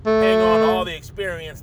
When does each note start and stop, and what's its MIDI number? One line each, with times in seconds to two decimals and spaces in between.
0.06 0.81 57